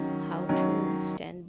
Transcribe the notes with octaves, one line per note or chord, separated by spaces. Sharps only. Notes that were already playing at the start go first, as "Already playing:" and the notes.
Already playing: D#3 F#3 C#4
D#3 F#3 C#4